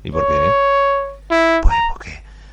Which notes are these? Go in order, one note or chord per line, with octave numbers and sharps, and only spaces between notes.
C#5
E4
A#5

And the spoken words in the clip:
¿Y por qué? Pues porque,